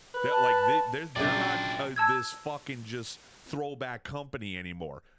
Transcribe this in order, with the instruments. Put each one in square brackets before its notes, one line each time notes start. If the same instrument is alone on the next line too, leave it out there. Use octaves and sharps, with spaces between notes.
[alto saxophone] B4
[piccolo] A5
A5
[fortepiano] A#1 C#3 F#3 [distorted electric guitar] D4 F4 [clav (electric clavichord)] D5 [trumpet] G5
[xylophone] A5 E6 G#6